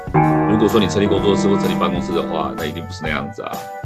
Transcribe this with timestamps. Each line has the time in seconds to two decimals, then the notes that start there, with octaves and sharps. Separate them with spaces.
0.14 D#2 D#3 F#4 G5 G#5
1.06 F3 G3 E4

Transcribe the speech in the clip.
如果说你成立工作室或成立办公室的话，那一定不是那样子啊。